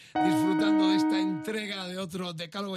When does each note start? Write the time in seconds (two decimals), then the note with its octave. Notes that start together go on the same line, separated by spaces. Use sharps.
0.15 D#4 F#5
0.59 D#4